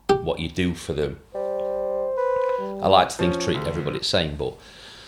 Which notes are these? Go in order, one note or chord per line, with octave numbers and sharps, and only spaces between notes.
G4
G3 C5
B4
G3
F3 C#4
D2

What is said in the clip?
what you do for them. I like to think treat everybody the same, but